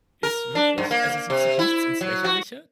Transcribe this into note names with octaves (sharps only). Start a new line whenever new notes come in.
A#4
D4
G2
A#3
A#3
C3
E4
F#3
F#4